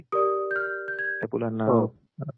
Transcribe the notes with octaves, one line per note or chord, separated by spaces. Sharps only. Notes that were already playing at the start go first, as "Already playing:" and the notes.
G4 A#4 D5 D#6
G6
F6
G6
G#6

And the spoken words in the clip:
त्या पुलांना हो.